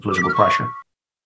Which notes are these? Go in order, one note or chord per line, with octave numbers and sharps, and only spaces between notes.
D6
B6
D6
F6
C#6